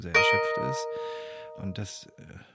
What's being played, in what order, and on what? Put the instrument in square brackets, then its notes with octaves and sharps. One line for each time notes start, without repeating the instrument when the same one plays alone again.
[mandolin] A#4 D#5